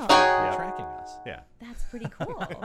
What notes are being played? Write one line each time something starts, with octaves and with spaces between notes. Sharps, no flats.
D#4 F#4 G#4 C#5 G5